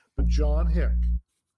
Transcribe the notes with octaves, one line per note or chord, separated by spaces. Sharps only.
A#1